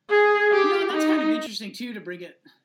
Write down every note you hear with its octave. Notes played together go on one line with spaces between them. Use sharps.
G#4
G4
D#4